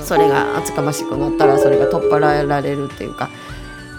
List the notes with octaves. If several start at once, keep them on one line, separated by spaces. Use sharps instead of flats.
D4 G#4 G#5
D4
F#4
B4
E4
E4
G4 G#4 G5
D5
G#4 C#5
C5
G#4
F4